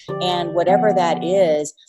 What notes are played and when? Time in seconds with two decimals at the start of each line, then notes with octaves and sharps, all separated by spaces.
0.08 D3 F3 G4 D5
0.68 F3 B3 F#5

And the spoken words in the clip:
and whatever that is,